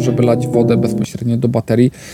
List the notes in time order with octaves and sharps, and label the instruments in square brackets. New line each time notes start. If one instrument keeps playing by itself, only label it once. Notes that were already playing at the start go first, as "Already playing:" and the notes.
Already playing: [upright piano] A#2 D#3
B3
A#2
G#3